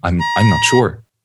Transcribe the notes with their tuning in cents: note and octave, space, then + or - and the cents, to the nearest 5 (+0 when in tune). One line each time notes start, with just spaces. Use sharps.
A#5 +30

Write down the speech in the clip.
I'm, I'm not sure.